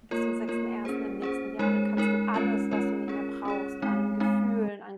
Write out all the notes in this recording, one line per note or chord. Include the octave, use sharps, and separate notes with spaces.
A#3 F4 A#4 C#5
A#3 F4 A#4 C#5
C#4 G#4 C5
C#4 G#4 C5
G#3 D#4 A#4 C#5
G#3 D#4 A#4 C#5
G#3 C#4 F4 A#4 C#5
G#3 C#4 F4 A#4 C#5
C#4 G#4 C#5
C#4 G#4 C#5
G#3 C4 D#4
G#3 C4 D#4